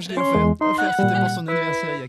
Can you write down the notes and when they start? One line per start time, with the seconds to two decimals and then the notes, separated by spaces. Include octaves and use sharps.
0.17 C#4 C#5 C6
0.35 E2 G#3
0.61 D#4 C6
0.78 F#5
0.99 A#2 G3
1.48 E4 B4